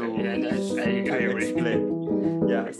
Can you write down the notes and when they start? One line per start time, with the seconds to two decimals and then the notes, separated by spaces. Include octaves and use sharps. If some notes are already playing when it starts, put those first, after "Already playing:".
0.17 G3
0.33 B3 D#4
0.51 G3
0.69 B3 D#4
0.85 G3
1.03 B3 D#4
1.20 G3
1.38 B3 D#4
1.55 E3
1.72 G3 B3 D#4 G#4
1.90 E3
2.07 G3 B3 D#4 G#4
2.24 E3
2.41 G3 B3 D#4 G#4